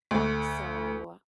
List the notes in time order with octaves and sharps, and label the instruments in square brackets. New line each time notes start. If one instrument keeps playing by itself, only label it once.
[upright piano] D2